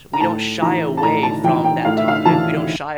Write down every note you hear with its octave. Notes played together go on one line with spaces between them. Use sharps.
A#5
A2 A5
E3 A#5
A5
A2 A#5
A5
E3 G5
G5
A2 F5
E5
F5
E3 A5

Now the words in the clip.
We don't shy away from that topic. We don't shy